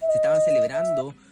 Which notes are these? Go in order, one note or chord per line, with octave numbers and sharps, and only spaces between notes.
E5
D#5
E5